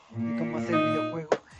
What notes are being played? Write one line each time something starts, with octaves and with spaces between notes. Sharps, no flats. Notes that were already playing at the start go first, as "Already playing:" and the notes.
A#2
D#4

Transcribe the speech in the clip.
de cómo hacer el videojuego.